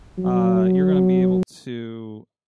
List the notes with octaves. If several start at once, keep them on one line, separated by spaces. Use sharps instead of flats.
F#3